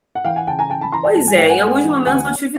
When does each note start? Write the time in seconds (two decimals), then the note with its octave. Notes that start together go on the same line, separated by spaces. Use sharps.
0.15 F#5
0.24 E3 F5 G5
0.36 F#5 G#5
0.47 C#3 G5 A5
0.59 G#5 A#5
0.70 E3 G5 A5
0.81 A5 B5
0.92 E3 A#5 C6
1.04 G5 A5
1.15 G#2 A5
1.28 G#5
1.38 G#2 G5
1.50 F#5 G#5
1.61 G#3
1.84 E3
2.06 D2 F#5 G#5